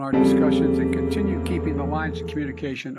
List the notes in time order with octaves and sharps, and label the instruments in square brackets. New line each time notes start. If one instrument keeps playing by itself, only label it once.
[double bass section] E2 A#3 [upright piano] C#3 G3 [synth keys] F3 G#4 A4 [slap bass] C4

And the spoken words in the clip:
our discussions and continue keeping the lines of communication